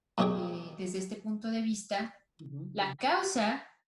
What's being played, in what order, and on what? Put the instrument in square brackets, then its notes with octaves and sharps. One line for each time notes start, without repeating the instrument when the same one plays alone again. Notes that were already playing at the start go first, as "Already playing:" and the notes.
[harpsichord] F#2 B2 C#4 G4 G#4 G5